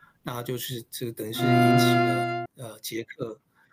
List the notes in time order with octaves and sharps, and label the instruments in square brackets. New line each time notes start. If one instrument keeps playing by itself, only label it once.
[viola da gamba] B2 [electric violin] F4 F5